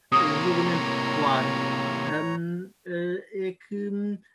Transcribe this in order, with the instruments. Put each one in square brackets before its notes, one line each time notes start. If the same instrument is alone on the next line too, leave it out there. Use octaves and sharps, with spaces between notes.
[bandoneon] A2 C#5 A#5 [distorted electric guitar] C3 A#3 [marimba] D#6